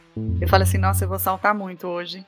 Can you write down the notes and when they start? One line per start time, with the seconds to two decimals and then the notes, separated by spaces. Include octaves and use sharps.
0.16 A2
0.28 F2
0.40 E2
0.51 F#2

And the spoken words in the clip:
Eu falei assim, nossa, eu vou saltar muito hoje.